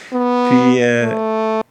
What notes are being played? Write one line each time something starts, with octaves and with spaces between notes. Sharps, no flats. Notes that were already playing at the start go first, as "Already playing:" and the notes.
B3
A3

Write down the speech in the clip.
Puis, euh,